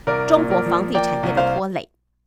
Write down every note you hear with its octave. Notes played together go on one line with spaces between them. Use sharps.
C2 A#4 D5
A#2
A#4 D5
F3
A#3 D5 G5
C2
C5 F5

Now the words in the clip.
中国房地产业的拖累。